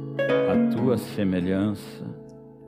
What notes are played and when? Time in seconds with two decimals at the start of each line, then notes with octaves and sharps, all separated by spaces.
0.19 C#5
0.29 C#4 B4 D#5
0.54 A#3
0.77 G#2